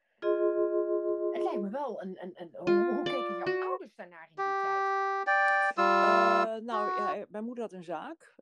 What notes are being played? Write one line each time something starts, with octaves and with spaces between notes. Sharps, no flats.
F4 G#4 D#5 C6
F4
D5
F#4
G4
D5 G5
G3 F4 E6
F#4